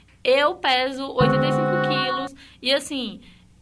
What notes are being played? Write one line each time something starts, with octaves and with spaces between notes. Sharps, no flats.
D3 G#3 B3 C4 F#4